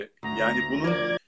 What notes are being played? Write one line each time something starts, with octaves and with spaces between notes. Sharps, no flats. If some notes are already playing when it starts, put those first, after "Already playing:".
D2 A#5
F3 A#4 D5 D6 G#6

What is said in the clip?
yani bunun